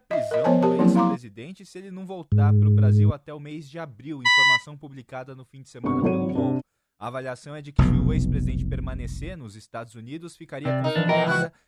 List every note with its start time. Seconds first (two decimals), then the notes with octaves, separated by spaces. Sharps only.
0.11 D#5 E5
0.31 A#4 D#5
0.44 F3 B3 C5 C#5 G#5 A5
0.63 G4 A#4 A5
0.79 F3 F#3 A#3 C4 E4
0.95 E4 F5 A#5 C6 D6
2.32 G#2
4.25 B5
5.84 G#1 G2 C3 B3 C#6
6.02 G#1 F#3 C#5 D#7
6.35 C3 D4
7.78 F1 B1 B2
10.65 C3 D5
10.84 D#4 A#4
10.96 E3 F3 D4
11.09 E3 A#4 D#5 G5
11.27 C#2 E4 F#4 F#6